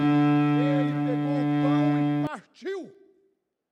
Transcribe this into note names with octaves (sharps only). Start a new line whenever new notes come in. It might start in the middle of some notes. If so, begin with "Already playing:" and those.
Already playing: D3
D3